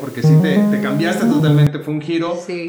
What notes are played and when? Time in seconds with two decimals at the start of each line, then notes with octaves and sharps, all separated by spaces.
0.24 D#3
0.40 F#3
0.56 G#3
1.22 A#3
1.31 D4
1.40 D#3
1.48 D3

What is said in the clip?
Porque sí te, te cambiaste totalmente, fue un giro Sí.